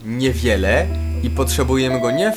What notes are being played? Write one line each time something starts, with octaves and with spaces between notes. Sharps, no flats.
D#2
E5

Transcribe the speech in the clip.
niewiele i potrzebujemy go nie w